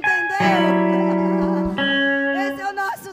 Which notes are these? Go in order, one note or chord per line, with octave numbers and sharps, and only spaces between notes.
G#5
F#3 G3 E4
C#4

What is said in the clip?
entendeu? Esse é o nosso